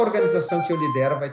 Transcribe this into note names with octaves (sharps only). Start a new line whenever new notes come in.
A#4
G5
C6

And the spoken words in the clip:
organização que eu lidero vai